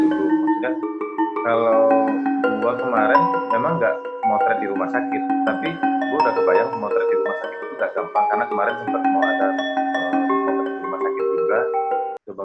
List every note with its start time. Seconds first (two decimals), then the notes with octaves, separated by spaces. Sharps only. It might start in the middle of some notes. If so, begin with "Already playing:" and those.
Already playing: D#4
0.11 C#5
0.29 E4
0.47 E4
0.65 E4
0.83 G#4
1.01 G#4
1.18 E4
1.36 G#4
1.54 G#4
1.73 C#4
1.90 C#4
2.08 C#4
2.26 C#4
2.44 B4
2.62 B4
2.79 B4
2.97 C#4
3.15 B5
3.34 B4
3.50 B5
3.69 B4
3.87 B4
4.05 B4
4.23 G5
4.41 B4
4.58 C#4
4.76 C#4
4.94 C#4
5.12 C#4
5.30 C#4
5.47 C#5
5.66 C#5
5.83 C#4
6.02 D#5
6.20 A#5
6.36 A#4
6.55 A#5
6.73 A#5
6.91 A#4
7.09 A#4
7.26 D#5
7.44 C#5
7.62 G#4
7.79 C#5
7.98 G#4
8.15 G#5
8.33 G#4
8.51 G#4
8.69 C#5
8.87 C#4
9.04 C#4
9.22 D#5
9.41 C#4
9.59 D#5
9.77 C#4
9.94 D#5
10.13 C#4
10.29 G4
10.48 C#4
10.66 C#5
10.84 G4
11.01 G4
11.19 A#4
11.38 A#4
11.56 A#4
11.74 G5
11.91 B4